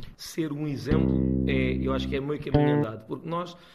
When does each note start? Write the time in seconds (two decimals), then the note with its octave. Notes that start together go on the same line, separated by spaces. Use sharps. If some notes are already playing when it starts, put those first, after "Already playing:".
0.91 C2
2.54 D3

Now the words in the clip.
Ser um exemplo, é, eu acho que é meio caminho andado, porque nós